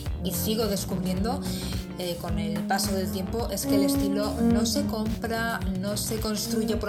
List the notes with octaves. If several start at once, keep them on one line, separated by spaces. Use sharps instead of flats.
F3
F#3
G#3
C#4
A#3
G#3
F#3
A#3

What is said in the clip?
y sigo descubriendo eh, con el paso del tiempo es que el estilo no se compra, no se construye por